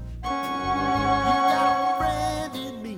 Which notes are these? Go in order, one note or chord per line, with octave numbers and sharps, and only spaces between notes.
C#4 F#5 C#6